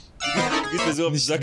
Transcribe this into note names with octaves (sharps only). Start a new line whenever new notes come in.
D5 F5 F#5 E6
D#3 B3 C5 A#6 D7
C#4 D#4 E4 A4 A#4
G#4
A#3 C5 C#5 E5 B5 D#7